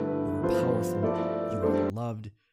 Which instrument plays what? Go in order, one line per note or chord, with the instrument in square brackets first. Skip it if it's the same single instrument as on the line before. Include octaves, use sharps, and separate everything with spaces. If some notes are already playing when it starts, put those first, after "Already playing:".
Already playing: [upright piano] G2 D3 A3 E4 B4
G2 F3 B3 F4 C5
A3 E4 A4 D5
G3 D4 A4 C5